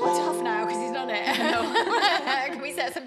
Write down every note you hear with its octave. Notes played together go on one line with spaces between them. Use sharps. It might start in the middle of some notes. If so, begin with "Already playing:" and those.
F3 G4 B4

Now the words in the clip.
well, tough now because he's done it. Can we set some